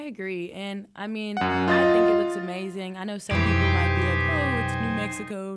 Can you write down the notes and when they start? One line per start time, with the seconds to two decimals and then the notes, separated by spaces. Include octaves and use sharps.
1.37 F#2 F#5
1.68 F4 D#5 A6
3.31 B1 F2 E3 D#4 G4 C5 G#5